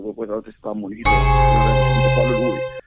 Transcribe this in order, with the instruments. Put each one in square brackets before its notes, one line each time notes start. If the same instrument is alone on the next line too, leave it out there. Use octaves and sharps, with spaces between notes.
[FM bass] G1 [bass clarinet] C3 [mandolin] G#4 C#6 [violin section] C5